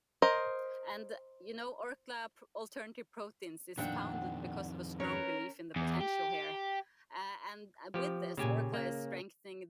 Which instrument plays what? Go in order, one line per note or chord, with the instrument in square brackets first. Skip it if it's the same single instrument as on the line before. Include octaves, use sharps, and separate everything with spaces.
[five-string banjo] A#4 C5 D#5
[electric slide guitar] F2 D#3 [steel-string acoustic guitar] A#2 G5 [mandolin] D4 F#5
[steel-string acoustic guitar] C#4 [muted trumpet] A#4 [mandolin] B4 C#5
[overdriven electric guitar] E2
G4
[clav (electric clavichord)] F3 G4
[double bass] A#2 [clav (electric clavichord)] C#3 G4 G#5
[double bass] C#3 [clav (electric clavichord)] A#3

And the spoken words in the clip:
And you know, Orkla Alternative Proteins is founded because of a strong belief in the potential here. Uh, and uh, with this, Orkla is strengthening